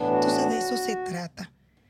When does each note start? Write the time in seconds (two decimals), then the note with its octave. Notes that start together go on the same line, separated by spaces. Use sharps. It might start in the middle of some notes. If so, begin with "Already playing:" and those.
Already playing: A2 E3 B3 D4
0.10 F#4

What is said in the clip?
Entonces de eso se trata.